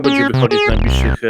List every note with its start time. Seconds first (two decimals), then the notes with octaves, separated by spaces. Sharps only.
0.04 C#4
0.34 C3
0.51 G#4
0.69 E1
0.88 C2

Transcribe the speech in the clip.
będzie wychodzić w najbliższych